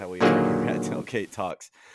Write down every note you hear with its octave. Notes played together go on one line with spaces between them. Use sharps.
A#2 D3 D#3 F#3 A#3 G#4